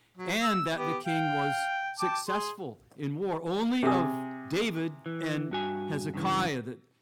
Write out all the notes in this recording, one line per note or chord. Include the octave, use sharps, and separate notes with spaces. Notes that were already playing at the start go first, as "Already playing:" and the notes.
F#3
E6
B3 G4
F5 G5
G5 A5 D6
G#4 C6
C3 G#4
E3
G2 F#4 G#5
G2 C#3 E3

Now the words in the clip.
And that the king was successful in war. Only of David and Hezekiah that,